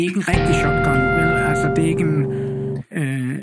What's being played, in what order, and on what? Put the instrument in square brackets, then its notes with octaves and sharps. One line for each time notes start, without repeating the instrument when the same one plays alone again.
[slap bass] E1 D#3 [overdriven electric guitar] C#2 A#2 [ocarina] G4 [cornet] F5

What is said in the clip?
er ikke en rigtig shotgun, vel? Altså, det er ikke en... Øh,